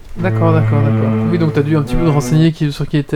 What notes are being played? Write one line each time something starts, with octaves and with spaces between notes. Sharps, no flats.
A2
B2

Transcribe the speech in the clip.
D'accord, d'accord, d'accord. Oui, donc t'as dû un petit peu te renseigner qui, sur qui était.